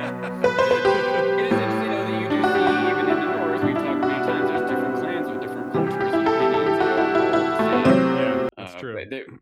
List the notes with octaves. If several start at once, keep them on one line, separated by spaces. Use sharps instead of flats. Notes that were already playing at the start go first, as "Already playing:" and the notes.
Already playing: B2 F#3 B4
B4
C5
B4
G4
A2 G3
D4
F#4
G4
F#4
E4
B2 G3 D4
E4
E4
F#4
B4
G4
F#4
C4
C3 E3 G3 G4
G4
G4
E4
A4
G4
A4
G4
F#4
E4
E4
E4
A3
B3
C3 F#3 C4